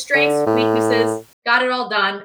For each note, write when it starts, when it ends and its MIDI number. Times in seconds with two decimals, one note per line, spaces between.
0.14 0.43 50
0.46 1.14 45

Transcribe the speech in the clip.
strengths, weaknesses, got it all done.